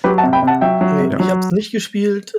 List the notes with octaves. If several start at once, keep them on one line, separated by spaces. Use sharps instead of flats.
F#3 G4 B4
F#5 A5
C3
G5 B5
C3
F#5 A5
F#3 E5 G5
F#3
C3
F#3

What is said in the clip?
genau. Nee, Ja. ich habe es nicht gespielt.